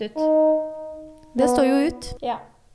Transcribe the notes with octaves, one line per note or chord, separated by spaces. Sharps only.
D#4
B3